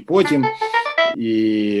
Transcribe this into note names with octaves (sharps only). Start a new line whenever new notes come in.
D4
A4
A4
A#4
D5
E5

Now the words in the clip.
потім. І